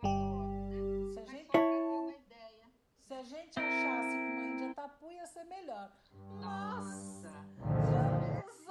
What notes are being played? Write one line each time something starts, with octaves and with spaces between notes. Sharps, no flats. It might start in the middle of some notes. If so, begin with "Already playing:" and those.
G1 G3 G4
E4 C#5 A5
C4 E4 A#4
G2
F#1 C2 A#2 D3 D#3 F3